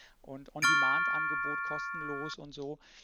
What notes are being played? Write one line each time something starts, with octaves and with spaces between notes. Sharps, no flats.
C#6 F6 A6 D7